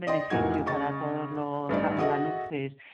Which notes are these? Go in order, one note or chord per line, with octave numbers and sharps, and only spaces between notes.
D5 D#5 G5 C6
F1 A#2 E3 D#4 F#4 G#6
C#3 D#5 C#6 A6
A1 G2 D#4 D5
F#4 G#4 A4 D#5 E5 F#5